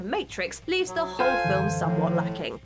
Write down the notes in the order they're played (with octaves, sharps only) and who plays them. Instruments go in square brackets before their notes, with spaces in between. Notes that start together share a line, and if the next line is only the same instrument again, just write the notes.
[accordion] F#3
[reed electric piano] F4 [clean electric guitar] A4 C5 F5 [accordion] G#5
[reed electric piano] F#2 D3 E3
[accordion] A2 [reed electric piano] D#3 F3